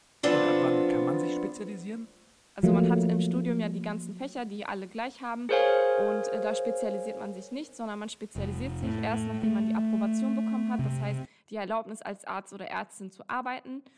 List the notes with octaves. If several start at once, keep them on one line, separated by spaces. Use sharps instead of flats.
F3 B3 C4 D4 F4
F3 F#3 A3 A#3
G#4 A#4 C5 C#5 F5 G#5
F1
A2
A3
C3